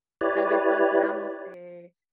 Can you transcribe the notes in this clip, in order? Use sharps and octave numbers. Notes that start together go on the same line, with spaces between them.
E4 G4 B4 C#5 D5